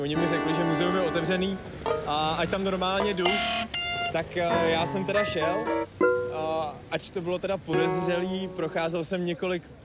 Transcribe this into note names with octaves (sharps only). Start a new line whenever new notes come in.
G#3 A3 D4 E4 F#4 G4 A#4 D5
A4 A#4 D#5
E3 E4
A3 F5 G5
F5
F#1 F#2 B4 B5 G#6
C#3 A5
D#5 D#6 A6 B6
D#3 C#5 A5
E4 A#4 C#5 D5
F#4 B4
F#3 A#4 G#5